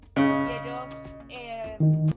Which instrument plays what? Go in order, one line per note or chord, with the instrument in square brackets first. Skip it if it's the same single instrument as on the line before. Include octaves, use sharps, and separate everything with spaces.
[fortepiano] C#3 [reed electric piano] D#5
[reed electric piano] D#3 D#4